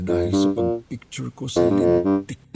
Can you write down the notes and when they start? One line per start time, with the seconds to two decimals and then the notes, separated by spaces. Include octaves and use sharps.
0.08 F2
0.32 G2
0.56 A#2
1.56 F2
1.70 G2
1.80 F2
2.05 G2